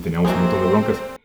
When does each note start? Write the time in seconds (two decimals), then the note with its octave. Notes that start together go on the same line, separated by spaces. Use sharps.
0.25 F#3 A3 A#3 C4 D4 G#4 C5